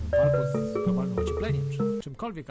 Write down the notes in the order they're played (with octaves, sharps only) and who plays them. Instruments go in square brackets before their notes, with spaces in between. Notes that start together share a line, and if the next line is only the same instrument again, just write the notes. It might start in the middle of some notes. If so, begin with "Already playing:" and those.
Already playing: [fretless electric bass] D#2
[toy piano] D5
[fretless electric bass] C#3
[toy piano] B4
[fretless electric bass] A3 [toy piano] A4
[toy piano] G#4
[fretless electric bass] F#3
[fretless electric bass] D#2 [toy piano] A4
[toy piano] G#4
A4
[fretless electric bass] C#3
[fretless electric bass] G#3 [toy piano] A#4